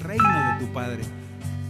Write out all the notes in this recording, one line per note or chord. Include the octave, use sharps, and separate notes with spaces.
G#5 A5 E6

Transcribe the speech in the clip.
reino de tu Padre.